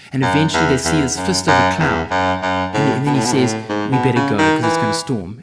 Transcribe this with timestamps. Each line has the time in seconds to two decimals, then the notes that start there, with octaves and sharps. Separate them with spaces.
0.22 F#2
0.54 E2
0.85 E2
1.17 F#2
1.47 F#2
1.80 E2
2.11 F#2
2.42 F#2
2.74 A2
3.06 B2
3.15 A2
3.25 B2
3.33 G#2
3.37 A2
3.69 G#2
3.92 B2
4.16 C#3
4.39 D#3
4.63 E3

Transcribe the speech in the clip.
And eventually they see this fist of a cloud. And, and then he says, We better go because it's going to storm.